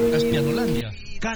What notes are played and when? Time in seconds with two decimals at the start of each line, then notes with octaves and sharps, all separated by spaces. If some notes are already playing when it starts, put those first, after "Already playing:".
Already playing: A#2 A#3 E4 A#4
0.30 A#2 A#3 E4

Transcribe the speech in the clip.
Caspianolandia.